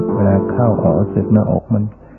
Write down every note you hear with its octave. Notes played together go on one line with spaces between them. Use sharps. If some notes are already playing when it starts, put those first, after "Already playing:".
Already playing: F3 A3
G2
F3 A3
G2
F3 A3
G2
F3 A3